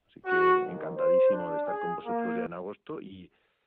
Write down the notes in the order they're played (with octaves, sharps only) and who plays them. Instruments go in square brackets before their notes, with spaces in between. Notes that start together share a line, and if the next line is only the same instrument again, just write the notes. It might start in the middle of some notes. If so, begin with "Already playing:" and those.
[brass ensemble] F#4
D#2
C5
D4
G#4
A#3